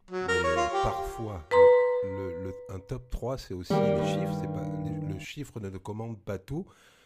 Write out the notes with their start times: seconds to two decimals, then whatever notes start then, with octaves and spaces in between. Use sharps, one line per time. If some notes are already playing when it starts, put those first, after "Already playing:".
0.11 F#3
0.28 A#4
0.44 C#5
0.57 F4
0.73 G4
1.51 B4 A#5 C6
3.70 D#3 G3 A#3
3.98 G2